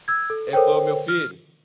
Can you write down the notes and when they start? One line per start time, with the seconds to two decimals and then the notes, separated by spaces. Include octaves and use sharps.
0.08 E6 G#6
0.30 A4
0.53 A4 A#4 C5 C#5 G5
1.08 F6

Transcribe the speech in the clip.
Ele falou, meu filho,